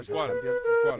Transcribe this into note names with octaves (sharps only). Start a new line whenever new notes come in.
G#4
B4
B4
A#4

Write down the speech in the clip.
Esa cuál? Champions, ¿Cuál?